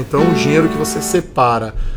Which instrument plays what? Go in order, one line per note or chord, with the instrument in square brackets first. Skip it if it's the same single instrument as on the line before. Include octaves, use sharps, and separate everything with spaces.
[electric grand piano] G3 A3 F#4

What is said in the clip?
Então o dinheiro que você separa